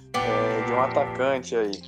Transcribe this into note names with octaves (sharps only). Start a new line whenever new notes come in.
A#2 B3 D4 G4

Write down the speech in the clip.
é, de um atacante aí.